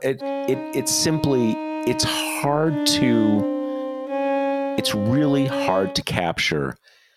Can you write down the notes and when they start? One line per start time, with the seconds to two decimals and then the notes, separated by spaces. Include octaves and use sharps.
0.21 C#4
0.56 D#4
2.68 D4
3.38 C4
4.09 C#4
4.80 C4
5.50 C#4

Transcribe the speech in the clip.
It it it's simply it's hard to it's really hard to capture